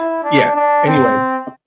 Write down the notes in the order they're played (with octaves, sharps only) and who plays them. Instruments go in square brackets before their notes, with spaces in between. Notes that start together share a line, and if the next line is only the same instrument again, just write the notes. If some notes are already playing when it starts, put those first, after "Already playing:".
Already playing: [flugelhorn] E4
D4
D4
C4